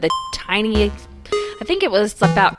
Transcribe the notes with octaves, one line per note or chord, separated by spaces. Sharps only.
C6
C#2
G#4
E3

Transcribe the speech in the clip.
the tiny I think it was about